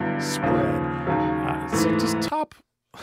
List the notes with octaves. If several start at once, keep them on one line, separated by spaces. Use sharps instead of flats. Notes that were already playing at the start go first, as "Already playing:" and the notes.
Already playing: G2 D3 F#3 B3 E4
D#2 C#3 F3 A#3
D#2 C#3 F#3
G#2 E3 A3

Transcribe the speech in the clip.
spread. Uh, so, just top